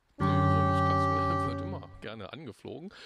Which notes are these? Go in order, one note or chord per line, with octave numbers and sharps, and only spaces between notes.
F#2 D3 C#4 G4